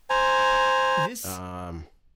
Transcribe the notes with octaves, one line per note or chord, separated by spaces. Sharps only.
C5 G#5 A#5